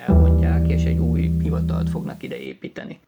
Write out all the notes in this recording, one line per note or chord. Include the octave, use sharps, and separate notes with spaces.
D#2 E3 G3